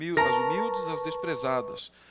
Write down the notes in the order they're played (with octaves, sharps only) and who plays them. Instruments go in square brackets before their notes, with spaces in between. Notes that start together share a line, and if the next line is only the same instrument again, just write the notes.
[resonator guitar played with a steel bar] A#4 [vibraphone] B4 C#6 [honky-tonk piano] A5 A#5 A#6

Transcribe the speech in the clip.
as humildes, as desprezadas,